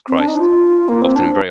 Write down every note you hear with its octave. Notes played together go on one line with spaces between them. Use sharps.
C4
D4
D#4
F4
A#3
C4
D4